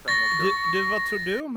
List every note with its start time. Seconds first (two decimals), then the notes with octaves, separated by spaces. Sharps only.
0.08 C#6 A6 A#6